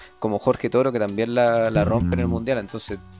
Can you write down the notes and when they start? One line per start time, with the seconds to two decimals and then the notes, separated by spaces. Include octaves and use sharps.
1.75 D#3
1.81 F2
1.88 B2
1.94 A#2
2.00 F2